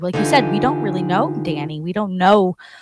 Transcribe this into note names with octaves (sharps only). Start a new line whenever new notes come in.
D3 E3 D#4 F4 G4 G#5